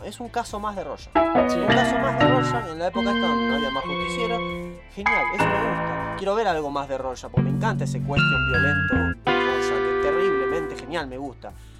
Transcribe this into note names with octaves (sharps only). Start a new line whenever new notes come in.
E4 E5 G#5
B3 C#5 D#5
C2 A#3 A6 A#6 F#7
B2 D3 D4 E6 A#6 F7
A#3 C6 G6
F3 B4 C5 C#6
G#5 B5 D#6 G#6 C7 C#7
A1 G#4 A#5 F#6 E7
C#3 F#3 A#3
D3 F3 A3 F6 E7 F7
C2
F#2 D3 G#6
E2 C4
B3 F4 G4